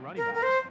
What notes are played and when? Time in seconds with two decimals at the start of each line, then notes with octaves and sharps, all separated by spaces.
0.17 A#4
0.34 A#4
0.43 C5